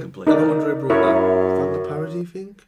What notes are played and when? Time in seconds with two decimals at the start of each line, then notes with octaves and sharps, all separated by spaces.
0.27 D#4 A#4 D5
0.90 F#2 E4 A#4 C#5